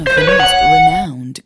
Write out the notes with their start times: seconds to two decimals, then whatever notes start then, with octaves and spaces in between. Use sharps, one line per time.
0.07 C5
0.18 B4
0.29 C#5
0.40 F#5